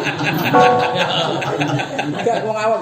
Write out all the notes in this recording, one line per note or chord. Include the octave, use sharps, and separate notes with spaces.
B4 C5 F#5 A5 C#6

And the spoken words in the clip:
Enggak wong awam